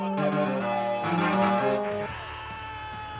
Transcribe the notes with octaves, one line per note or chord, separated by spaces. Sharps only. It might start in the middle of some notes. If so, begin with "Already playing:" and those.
Already playing: G3
D3
D3
C3
A#2
G#2 F3
G2
A#2 G3
G#2
A#2
C3 G#3